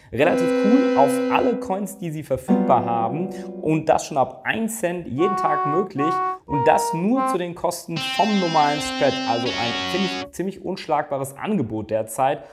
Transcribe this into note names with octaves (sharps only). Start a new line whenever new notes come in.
C4 B4
F#3 G3 B3 C4 F4 F#4
F#4
F#4
A#4
C4
C4
C#4 F#4